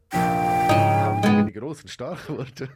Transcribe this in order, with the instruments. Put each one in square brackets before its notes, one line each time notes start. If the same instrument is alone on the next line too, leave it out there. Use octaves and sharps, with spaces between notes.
[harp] F1 A#1 D4 [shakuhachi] G5
[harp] G#2 E4 [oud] C#3 D#4
[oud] G#3 B3